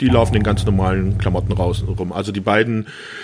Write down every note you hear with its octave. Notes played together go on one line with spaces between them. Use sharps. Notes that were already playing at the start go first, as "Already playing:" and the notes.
A1 F#2